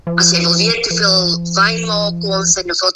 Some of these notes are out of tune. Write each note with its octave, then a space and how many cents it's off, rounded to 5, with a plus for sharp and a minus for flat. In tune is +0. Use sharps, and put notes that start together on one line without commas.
F3 -35
F3 -40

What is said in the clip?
as jy wil weet hoeveel wyn maak ons en hoeveel